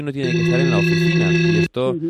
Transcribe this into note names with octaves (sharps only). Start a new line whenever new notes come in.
E3 F4 F#4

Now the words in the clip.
uno tiene que estar en la oficina. Y esto